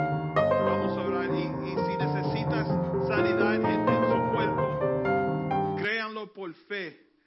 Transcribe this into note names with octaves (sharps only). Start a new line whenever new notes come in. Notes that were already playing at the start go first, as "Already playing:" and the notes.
Already playing: D#2 D3 F5
D#3
G1 D#5
C5
G2
C5
C2
C3
D#2
D#3
F2 A#4
D3
F1
D#2
F2
C3
A2 F4
A3
A#1 D#4
A#2 C5
C5
F1 A#4
D#2 A#4
D2 C5
C3 D5
G2 F5
D#3
G2 G5